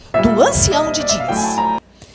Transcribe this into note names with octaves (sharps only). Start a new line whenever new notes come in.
A#2 G3 E5
D#5
D#5
D5
E5
F5
A2 F#3 A3 G5
G#5
A5
A#5